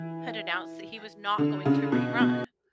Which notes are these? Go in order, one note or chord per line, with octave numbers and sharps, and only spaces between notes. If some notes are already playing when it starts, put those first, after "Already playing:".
Already playing: E3
D3
C#3
B2
B2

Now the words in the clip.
had announced that he was not going to rerun